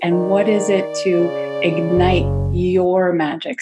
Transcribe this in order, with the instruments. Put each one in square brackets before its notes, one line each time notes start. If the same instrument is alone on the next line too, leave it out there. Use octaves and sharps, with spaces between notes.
[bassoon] D#3 [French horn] D5
[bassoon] C#3
[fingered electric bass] F#1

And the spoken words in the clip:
And what is it to ignite your magic?